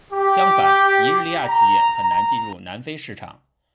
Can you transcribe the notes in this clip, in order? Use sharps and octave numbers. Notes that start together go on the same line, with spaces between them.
G4
A#5
A#5